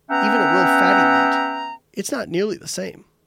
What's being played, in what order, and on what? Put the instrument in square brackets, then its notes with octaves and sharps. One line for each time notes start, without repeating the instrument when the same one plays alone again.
[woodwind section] B3 C#4 E5 F#5 G5 A#5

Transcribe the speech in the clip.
even a real fatty meat, it's not nearly the same.